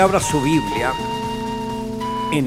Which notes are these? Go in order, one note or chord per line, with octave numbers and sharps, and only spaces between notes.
A#5
F4 G#4 A4
B2 A3
B5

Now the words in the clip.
abra su Biblia en